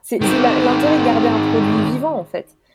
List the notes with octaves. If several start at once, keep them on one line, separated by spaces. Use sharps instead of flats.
D#3 C4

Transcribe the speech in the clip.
C'est mm. l'intérêt de garder un produit vivant en fait.